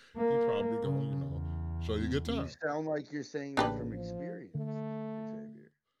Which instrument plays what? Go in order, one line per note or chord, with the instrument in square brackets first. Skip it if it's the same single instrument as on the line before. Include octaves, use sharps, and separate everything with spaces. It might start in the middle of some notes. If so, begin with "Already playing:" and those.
[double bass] A#3
C#3
E2
[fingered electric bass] A1 A#3 [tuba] C#3 [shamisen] D4 G4 B4
[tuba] F3
[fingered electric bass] D3 [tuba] A3